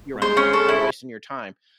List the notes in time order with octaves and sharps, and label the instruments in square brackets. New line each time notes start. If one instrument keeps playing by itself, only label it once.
[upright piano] G#3 [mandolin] C5
[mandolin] C#4
A4
E4